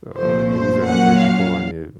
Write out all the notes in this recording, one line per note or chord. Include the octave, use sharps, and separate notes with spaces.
C2 A#2 F3 A3 C5
C5
A#2 F#3 A#3 C#4 F#5
F5